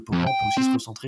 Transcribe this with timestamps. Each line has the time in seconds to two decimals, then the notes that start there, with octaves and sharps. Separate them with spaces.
0.12 F2
0.27 G5
0.57 C4